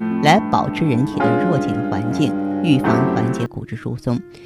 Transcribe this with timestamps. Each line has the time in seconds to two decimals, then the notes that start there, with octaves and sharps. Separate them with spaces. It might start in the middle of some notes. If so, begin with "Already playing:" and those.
Already playing: A2 F3 A3
0.10 F2
0.38 G2
0.64 G2
0.92 G2
1.03 G#2
1.13 G2
1.20 G#3 C#4 F4 G#4
2.02 G2
2.11 F#2
2.20 G2
2.83 F#2 F#3 A3 C4 E4 G4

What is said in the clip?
来保持人体的弱碱环境，预防缓解骨质疏松。